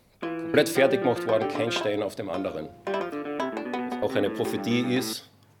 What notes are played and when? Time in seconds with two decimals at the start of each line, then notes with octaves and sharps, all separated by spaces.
0.23 E3 F4
0.75 F3 G4
0.89 G3
1.02 F3
1.16 F3
1.29 F3 F4
1.41 D3 G4
1.55 D3 F4
1.67 F3
1.76 F4
1.81 E4
2.34 F4
2.87 G3 F4
2.94 E4
3.00 F3 F4
3.12 D3
3.25 D3
3.39 C3 E4
3.52 A2 D4
3.65 B2
3.74 B3
3.79 B2
3.91 B2 B3
4.10 C3
4.26 A2
4.45 A2 G3
4.58 G2
4.71 A2
4.84 G2
4.97 A2 G3